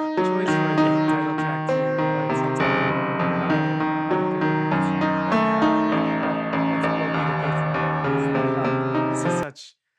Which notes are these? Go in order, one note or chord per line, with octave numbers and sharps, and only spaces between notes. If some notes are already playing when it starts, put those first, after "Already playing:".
Already playing: D#4
F#3
D#3
D#4
D#3
D#3
C4
D#3
C3
F#1
F#1
F2
D#3
D#3
F#3
D#3
F#2
D#4
A3
D#4
A1
A1
A1
A1
D#2
D#2
D#2
C#3
C3
C3
D#4
F3